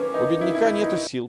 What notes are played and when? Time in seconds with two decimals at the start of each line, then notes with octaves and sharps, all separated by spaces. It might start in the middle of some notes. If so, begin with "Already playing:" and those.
Already playing: E3 G3 A#3 C#4 D4
0.14 D#4
0.41 E4
0.55 E4
0.68 E4
0.82 D#4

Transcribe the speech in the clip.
у бедняка нету сил.